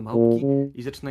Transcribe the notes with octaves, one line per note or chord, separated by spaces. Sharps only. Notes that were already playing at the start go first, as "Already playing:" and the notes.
A#2
C#3